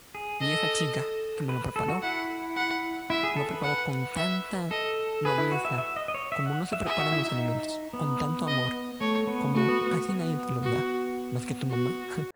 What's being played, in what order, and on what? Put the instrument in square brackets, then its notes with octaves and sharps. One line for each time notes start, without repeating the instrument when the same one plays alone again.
[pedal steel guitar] G#4
[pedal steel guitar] A4 [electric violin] D#5
[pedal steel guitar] B4
A4
F#4
[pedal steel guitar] E4 [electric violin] F#5
[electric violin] F#5
[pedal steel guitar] E4 [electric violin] E5
[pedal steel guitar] G#4
A4
B4
[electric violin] F#5
E5
[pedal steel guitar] A4 [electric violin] D#5
[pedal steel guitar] G#4 [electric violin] B4
[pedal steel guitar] E4
F#4
E5
E5
D#5
D#5
C#5
E5
F#5
E5
[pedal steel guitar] G#4 [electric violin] E5
[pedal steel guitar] F#4
E4
D#4
B3
[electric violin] D#5
[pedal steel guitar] A3 [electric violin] C#5
[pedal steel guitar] B3
[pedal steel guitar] A3 [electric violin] F#4
[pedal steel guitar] B3
B3
B3
[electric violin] F#4
F#4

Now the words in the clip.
y esa chica que me lo preparó, lo preparó con tanta nobleza, como no se preparan los alimentos, con tanto amor, como casi nadie te los da, más que tu mamá,